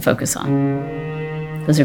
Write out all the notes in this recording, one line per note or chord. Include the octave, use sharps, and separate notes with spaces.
C#3
D#3